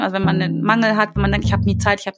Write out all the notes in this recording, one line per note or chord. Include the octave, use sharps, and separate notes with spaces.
E3 C4
C#2
F2 A2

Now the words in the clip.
Also wenn man einen Mangel hat, wenn man denkt, ich habe nie Zeit, ich habe